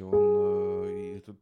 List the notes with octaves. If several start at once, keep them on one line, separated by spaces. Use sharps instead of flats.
G#4